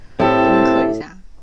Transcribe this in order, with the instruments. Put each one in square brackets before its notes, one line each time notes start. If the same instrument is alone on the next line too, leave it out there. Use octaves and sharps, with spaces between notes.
[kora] A2 [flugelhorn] C4 [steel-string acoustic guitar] E4 G4 [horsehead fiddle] A4